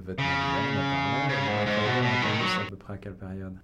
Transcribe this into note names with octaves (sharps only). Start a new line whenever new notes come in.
C#3
C#3
G#2
G#2
B2
B2
D#3
F#3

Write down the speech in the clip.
vêtements d'hiver, on en parlait. Le Black Friday, rappelle-nous, c'est à peu près à quelle période?